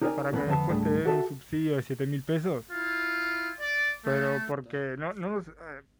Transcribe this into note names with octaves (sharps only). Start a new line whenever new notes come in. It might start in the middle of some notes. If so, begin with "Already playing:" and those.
D#4 G4 A#4 C5 D5 G#5
D#2 C#3 G#3 B3 C#4 B5
F2 D3 B3 C4 E5 A5
C#2 G#2 G3 A3 D4 G#4
F#4 G4 A4 E5
E4 F4
D5
A3